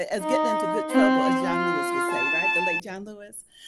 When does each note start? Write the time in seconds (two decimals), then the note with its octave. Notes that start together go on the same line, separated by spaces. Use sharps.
0.20 D#4
0.91 C4
1.45 F4
2.11 A5